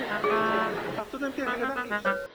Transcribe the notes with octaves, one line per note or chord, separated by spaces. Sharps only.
G#3
G#4
A3 A4
B3 A#4
C4
B3 A#4
G#3
G3 B4 C#5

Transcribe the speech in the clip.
Αυτό ήταν πια κατάθλιψη.